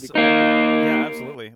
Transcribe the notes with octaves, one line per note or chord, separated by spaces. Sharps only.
A#3 D#4